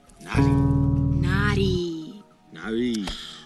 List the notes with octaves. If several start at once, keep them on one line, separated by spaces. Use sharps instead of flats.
D#1 C#3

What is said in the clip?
Nari. Nari. Navi.